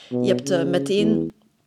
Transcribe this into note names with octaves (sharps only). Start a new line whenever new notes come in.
B2
C#3
E2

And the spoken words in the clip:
je hebt eh, meteen